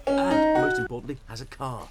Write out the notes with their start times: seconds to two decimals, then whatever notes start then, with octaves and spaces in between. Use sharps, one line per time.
0.07 C#4
0.31 D#4
0.55 F#4